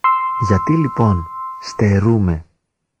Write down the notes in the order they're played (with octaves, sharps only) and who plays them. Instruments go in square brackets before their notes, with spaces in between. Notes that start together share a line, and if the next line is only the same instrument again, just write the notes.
[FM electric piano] C6 E6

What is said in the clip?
Γιατί λοιπόν στερούμε